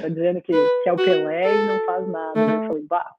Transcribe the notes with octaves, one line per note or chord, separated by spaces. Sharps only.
B4
F#4
A4
A3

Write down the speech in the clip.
Tá dizendo que, que é o Pelé e não faz nada. Daí eu falei, bah.